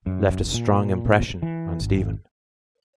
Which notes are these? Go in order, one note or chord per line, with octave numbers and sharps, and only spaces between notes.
F#2
A#2
E3
G#1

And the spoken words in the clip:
left a strong impression on Stephen.